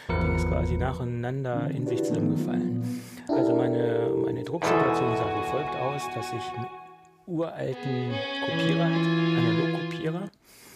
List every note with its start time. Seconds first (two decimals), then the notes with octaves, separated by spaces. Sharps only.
0.09 G#1 E2 F3 A#4 B4 C#7
1.52 D3 E3 C4 D4
1.86 D4 E4 F#4 G4 B4 D5
2.10 D#3 F3 A3 B3 D#4
2.35 F3 F#3 B3 F4
2.69 A#2 B3
3.29 D4 E4 G4 A4 A#4
4.62 E2 G#2 B2 E3 F#4 A4 G#5
7.71 B3 G#4
8.10 C#4 G#5
8.49 E3
8.89 F4 G#5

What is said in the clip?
der ist quasi nacheinander in sich zusammengefallen. Also meine, meine Drucksituation sah wie folgt aus, dass ich einen uralten Kopierer hatte, Analogkopierer,